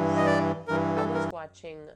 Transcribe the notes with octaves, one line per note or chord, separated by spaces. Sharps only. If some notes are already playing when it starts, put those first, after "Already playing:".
Already playing: G2 E3
D#5
D5
G2 E3 A#4
A4
A#4